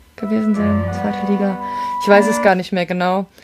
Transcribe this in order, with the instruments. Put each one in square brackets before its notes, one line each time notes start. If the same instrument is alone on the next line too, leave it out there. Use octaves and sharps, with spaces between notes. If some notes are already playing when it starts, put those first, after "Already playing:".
[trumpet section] B4 E5
[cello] F#2 F3 [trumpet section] D5
[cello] G3 B3 [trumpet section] F#4 F#5
[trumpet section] B5
[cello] A#3 D4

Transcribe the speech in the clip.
gewesen sein, zweite Liga. Ich weiß es gar nicht mehr genau.